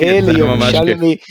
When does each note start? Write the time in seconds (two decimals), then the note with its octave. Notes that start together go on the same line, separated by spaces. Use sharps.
0.18 A1
0.38 A2
0.57 A3